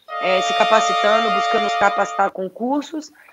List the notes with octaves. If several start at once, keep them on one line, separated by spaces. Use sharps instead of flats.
A4 D5 D#5 F5